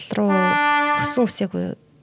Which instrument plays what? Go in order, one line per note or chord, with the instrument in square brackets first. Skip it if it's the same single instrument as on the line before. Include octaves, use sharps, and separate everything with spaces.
[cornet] D4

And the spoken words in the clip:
руу өссөн үсээгүй